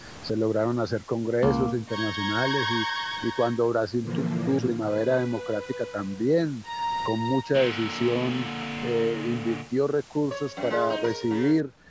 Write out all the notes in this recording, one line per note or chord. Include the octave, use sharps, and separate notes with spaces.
C#2 A#3
A#5 C#6 G6 G#6 A#6
A#2 D3 E3 F3 A#3
B4
A#5
A#2 D3
C#5
F#2
G#3
D#4
A#4
C#3